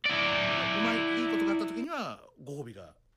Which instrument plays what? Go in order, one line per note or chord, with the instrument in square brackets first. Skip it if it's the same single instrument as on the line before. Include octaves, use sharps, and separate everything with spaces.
[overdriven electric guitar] E4 D5